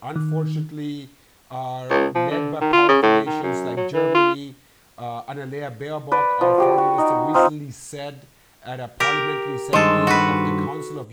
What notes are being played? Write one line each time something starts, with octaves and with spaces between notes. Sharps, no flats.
D#3
C#2
F3
D3
D#3
F4
C#3
A2
D#3
F#2
F#3
E3
F4
B4 D5
F3
F#4 G4 D5
F#4
D#4
C4 D#4 F4
G4 A#4
G2 D#3 G#3 A4 C5
F#4 B4